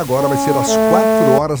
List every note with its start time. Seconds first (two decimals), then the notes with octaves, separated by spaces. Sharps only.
0.18 C#4
0.68 A3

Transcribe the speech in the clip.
agora vai ser às 4 horas